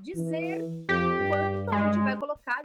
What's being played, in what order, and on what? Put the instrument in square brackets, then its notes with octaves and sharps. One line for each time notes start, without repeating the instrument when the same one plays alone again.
[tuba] E3
[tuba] F2 [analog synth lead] G4
[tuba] G2
[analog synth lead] G#3